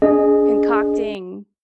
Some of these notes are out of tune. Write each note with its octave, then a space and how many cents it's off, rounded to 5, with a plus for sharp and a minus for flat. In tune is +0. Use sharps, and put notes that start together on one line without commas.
D4 -40 G#4 +5 D#5 -25